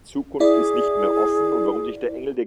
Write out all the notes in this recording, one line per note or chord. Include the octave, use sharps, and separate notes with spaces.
E4 G#4 D5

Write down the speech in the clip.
Zukunft ist nicht mehr offen und warum sich der Engel der